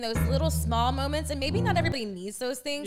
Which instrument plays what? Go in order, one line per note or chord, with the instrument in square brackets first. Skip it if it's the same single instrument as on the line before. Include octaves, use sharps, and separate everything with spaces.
[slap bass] D#2 E3
[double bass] F2 A#2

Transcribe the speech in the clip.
those little small moments. And maybe not everybody needs those things.